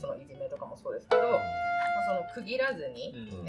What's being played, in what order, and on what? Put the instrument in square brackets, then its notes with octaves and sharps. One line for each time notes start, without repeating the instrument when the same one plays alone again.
[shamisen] A4 B4 E5 [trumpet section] F5